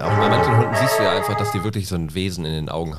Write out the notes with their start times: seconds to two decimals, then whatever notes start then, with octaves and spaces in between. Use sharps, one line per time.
0.03 G#3 C#4 G4 A4
0.72 A4 C#5 D#5 E5 A#5
1.16 G#4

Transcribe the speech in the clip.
Auch Und bei andere. manchen Hunden siehst du ja einfach, dass die wirklich so ein Wesen in den Augen